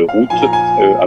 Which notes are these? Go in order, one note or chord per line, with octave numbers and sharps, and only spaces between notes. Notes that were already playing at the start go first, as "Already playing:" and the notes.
Already playing: A#2 F3
F5
A#2 F3 G#5
A#5
G#5